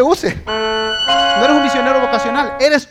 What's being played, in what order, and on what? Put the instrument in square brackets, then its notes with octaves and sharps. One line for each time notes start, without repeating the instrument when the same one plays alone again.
[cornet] A3 [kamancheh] F#6
[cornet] C#4 [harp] F5 C6 D#7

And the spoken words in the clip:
use. No eres un misionero vocacional, eres